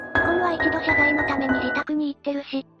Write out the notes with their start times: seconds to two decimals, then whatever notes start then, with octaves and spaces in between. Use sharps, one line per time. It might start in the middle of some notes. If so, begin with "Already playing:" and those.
Already playing: G#6
0.15 G#6
0.60 A#6
0.89 B6
1.19 A#6
1.49 F#6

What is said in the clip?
ウコンは一度謝罪のために自宅に行ってるし、